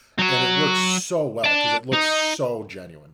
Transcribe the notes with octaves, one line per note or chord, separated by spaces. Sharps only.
F#3 F#4
D5 A5
D#4